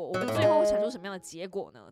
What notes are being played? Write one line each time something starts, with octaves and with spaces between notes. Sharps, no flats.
F#3
B3
A2
G#2
G#3